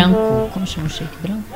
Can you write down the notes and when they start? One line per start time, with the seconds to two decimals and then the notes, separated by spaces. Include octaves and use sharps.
0.11 A3